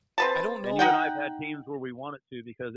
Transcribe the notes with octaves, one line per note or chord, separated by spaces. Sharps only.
C4 B4 A5
D#4 F#5 G5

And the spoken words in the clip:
i don't know And you and I've had teams where we want it to because